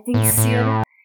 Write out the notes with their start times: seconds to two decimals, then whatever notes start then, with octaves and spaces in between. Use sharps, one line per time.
0.14 A2
0.38 A2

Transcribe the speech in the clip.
Tem que ser